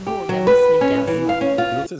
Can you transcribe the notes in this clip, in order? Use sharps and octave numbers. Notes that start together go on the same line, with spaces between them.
G4
F#3
B4
C#4
E3
F5
C#4
F4